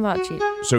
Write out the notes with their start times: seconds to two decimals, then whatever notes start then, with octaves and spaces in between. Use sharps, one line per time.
0.13 F#4
0.39 G#4